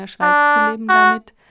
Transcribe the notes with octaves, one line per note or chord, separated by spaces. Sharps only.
D4
F#4